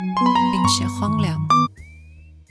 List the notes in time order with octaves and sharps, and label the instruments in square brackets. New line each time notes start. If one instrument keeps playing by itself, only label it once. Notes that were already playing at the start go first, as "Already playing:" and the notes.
Already playing: [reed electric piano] F#3 [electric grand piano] G#5
[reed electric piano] B3 [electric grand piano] C6
[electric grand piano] B5
A#5
[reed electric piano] G2 [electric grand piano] C#6
[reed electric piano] D#3
[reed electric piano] B3 [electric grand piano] D6